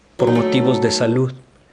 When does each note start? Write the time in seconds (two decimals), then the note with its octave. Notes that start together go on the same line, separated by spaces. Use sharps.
0.19 F#3
0.27 D#4
0.35 A3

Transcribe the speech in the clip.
por motivos de salud.